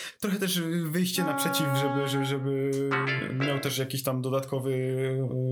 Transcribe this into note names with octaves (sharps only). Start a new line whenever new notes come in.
C#4
D3 F3 A3 C#4 F#4
E4 F4 A4 D5 F5
G#1 E4 E5 F5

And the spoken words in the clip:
trochę też wyjście naprzeciw, żeby, żeby, żeby miał też jakiś tam dodatkowy,